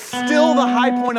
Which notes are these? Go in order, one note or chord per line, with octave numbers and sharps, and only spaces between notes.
B3